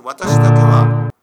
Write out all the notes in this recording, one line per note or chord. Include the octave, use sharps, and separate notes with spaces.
A#2 D3